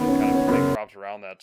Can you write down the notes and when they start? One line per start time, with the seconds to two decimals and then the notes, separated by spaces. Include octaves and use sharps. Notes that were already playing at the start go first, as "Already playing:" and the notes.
Already playing: F#2 D#3 B3
0.08 C#4
0.21 B3
0.34 C#4
0.47 F#2 C#3 B3